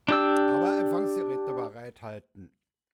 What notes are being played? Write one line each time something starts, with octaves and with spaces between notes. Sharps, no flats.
D4 G4 E6